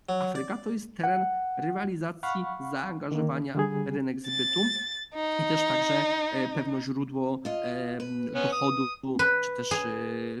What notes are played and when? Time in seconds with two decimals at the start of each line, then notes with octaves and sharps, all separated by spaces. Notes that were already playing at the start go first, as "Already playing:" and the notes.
0.09 F#3
0.35 D5
1.04 F#5
2.23 F5 F#5 B5 C#6
3.12 D#3 A#3
3.55 D3 G3 G#4
4.27 A6
5.14 D#4
7.45 F4 D#5
8.00 B4
8.35 B3 C#4
8.53 D#6
9.19 B4
9.71 G#4